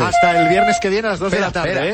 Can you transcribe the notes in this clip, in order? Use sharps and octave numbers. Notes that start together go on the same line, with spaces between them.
F5
F5
F5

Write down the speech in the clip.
Hasta el viernes que viene a las 2 de la tarde, espera, ¿eh?